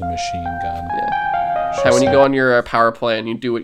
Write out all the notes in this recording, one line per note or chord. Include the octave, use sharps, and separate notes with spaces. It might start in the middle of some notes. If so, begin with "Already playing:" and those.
F5
G5
G#5
G5
F5
D#5
C#5
G5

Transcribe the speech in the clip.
a machine gun. yeah. It's How when you like- go on your uh, power play and you do what